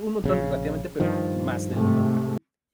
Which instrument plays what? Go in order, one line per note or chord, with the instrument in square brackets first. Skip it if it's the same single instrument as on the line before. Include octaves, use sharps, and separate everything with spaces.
[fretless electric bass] A#1 C#3
G2 D#3 F3
[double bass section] G#2 C3 A3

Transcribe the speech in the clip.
un montón relativamente, pero más de lo normal.